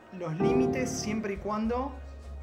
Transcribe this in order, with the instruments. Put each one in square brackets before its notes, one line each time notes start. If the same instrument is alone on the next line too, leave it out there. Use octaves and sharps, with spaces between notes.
[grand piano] D1 C3 D#3 F3 G4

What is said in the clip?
los límites siempre y cuando